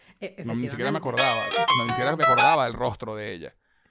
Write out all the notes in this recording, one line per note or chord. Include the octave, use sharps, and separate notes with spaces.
C#5 D#5 C#6 D#6
G4 A#4 F5
C6 C#6
F#4
E5
G#5 A5 D#6 F#6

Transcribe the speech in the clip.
E- No, ni siquiera me acordaba. No, ni siquiera me acordaba del rostro de ella.